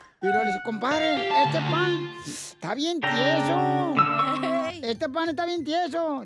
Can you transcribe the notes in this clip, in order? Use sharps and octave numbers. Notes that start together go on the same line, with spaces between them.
F#5
F5
G4
A5
D2
F4
C#3 D4 A4 G5 A#5
D3 E6
C4 C#6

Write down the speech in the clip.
Y luego le dice, compadre, este pan está bien tieso. Este pan está bien tieso.